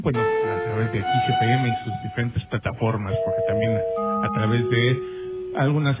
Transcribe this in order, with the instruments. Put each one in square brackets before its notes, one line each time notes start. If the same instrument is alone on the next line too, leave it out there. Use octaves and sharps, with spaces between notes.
[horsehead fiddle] A4
F4
F#5
[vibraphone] A#4 E5
G#3 D#6
F#4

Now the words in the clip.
bueno, a través de XCPM y sus diferentes plataformas, porque también a través de algunas